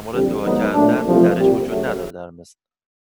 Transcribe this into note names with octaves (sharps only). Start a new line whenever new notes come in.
F2 D3 G3
G#2 D#3 F#3 B3 D#4
A#2 F#3 A3 D4
C2 A#2 F3 A3
C2 A#2 G3
F#2 C#3 F#3 A3